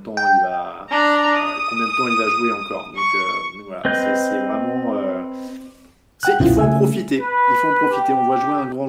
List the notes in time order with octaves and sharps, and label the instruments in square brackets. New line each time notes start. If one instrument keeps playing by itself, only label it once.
[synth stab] G5
[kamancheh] D4 A#5
D#6
C#6
[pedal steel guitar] C4 B4 D#5 G6
[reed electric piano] F#5 G5 F#6
[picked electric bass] C2 F#2 B2 [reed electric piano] C#4 E4 F4
[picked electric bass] C#3 A3 [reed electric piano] E5 G#5
[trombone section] B4
G4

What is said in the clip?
temps il va, euh, combien de temps il va jouer encore. Donc, euh, donc voilà, c'est vraiment Il faut en profiter. Il faut en profiter. On voit jouer un grand